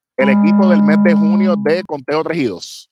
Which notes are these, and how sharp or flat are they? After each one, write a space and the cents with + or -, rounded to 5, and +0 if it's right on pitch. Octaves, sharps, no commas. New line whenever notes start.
G#3 -15 B5 +0